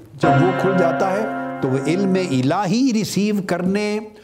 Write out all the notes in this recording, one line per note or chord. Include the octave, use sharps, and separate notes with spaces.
C#3 C4 C#4 F4